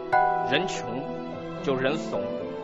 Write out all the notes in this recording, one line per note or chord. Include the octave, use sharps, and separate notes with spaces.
D#5 F#5 G5 B5 F#6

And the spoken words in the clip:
人穷就人怂，